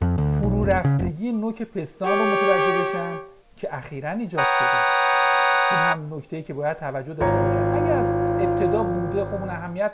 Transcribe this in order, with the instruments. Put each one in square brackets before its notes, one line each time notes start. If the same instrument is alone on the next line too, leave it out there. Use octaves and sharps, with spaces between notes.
[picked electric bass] F2
D2
B1
F1
C#3
F1
[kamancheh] G4 C#5
[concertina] B4 C#5 F#5 G5 A#5 D#6
[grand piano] G#1 C#5 A#5 [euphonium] F4